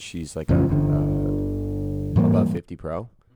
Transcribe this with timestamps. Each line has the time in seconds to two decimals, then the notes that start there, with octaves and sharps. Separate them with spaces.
0.49 A1 F2 C#3 F3
0.69 G1 D3
2.16 G#2 E3 G3 A#3